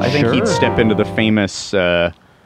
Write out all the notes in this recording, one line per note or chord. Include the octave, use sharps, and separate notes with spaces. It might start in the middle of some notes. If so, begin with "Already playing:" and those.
Already playing: G2 F3
C5
A#4
G2 F3 G4